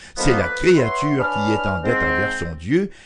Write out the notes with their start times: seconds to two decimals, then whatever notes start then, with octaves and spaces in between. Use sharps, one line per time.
0.18 D3 D#3 F3 F#3 A#3 B3
0.40 B4
0.77 B4 C#5 E5 F#5 C6
1.20 C#4 D4 B4 F6
1.84 G#2 C4